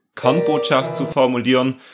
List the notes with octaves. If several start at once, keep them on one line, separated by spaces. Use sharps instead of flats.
G4 A#4 D5
D#3 E3